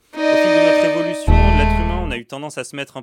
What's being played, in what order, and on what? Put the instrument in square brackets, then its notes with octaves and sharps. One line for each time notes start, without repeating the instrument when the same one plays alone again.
[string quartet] D#4 D5 D#5
[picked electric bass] D#1 [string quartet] G#3 A3